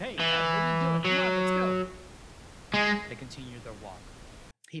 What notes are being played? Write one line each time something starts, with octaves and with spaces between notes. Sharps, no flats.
E3
F#3
G#3